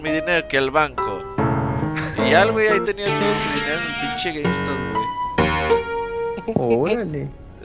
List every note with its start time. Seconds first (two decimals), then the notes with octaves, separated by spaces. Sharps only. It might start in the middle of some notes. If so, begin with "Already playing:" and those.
0.07 D#5
0.98 G4 B5 E6
1.38 E1 A2 C#3 A4
1.82 D#3
2.18 A1 A3 A#4 C5 C#5 C7
2.69 F3 A#3 E6
3.06 D3 A3 G4 A4
3.20 G#2 G#3
3.38 E2 A3
3.56 A#3
3.98 F#5
4.45 F#1
4.95 B5
5.38 D#2
5.70 A#4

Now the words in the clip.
mi dinero que al banco. Y ya el güey ahí tenía todo su dinero en el pinche GameStop, güey. Órale.